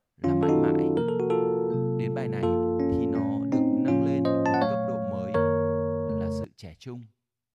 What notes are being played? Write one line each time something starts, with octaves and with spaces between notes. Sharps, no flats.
F#2 D#3 F#3 C#4 F4
A4
D#4 F#4
C3 F3 A#3 A#4
A4
F#4
F4 A4
C3 F#3 A#3
F#2 F3 A#3 F4 A4
C#4
A#2 A3 C#4
C4 D#4
A2 F3 A#3 C#4 F4
C5 D#5
A5
F#5
A#2 F#3 A3 C#5 F5
F#2 D#3 A#3 A#4 C#5
F2 C#3 A3